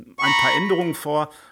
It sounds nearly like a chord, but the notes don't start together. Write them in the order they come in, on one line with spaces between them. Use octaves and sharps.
C#6 B5 A#5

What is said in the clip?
ein paar Änderungen vor.